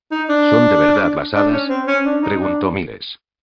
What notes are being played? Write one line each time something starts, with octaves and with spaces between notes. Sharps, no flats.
D#4
D4
D4
C#4
C4
C#4
D4
D#4
D4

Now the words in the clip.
¿Son de verdad las hadas? Preguntó Miles.